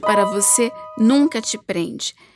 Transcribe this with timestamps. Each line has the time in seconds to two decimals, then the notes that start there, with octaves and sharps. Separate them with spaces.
0.03 D#5 B5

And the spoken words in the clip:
para você nunca te prende,